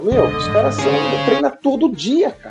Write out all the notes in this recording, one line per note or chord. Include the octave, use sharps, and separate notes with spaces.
E1 C#2 D3 F3 D#5
G#2 G#3
D3 C#4 G#4 C5 C#5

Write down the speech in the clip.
Meu, os caras são. treina todo dia, cara.